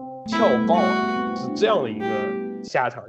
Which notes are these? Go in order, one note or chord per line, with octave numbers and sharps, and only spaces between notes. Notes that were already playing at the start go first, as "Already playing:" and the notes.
Already playing: C4
A3
B3 E4
A3
A3
G3
G3 F#4
G3
B3
C4
E4
F#4
D4
E4
F#4
E4
A3
G3 G4
G3
B3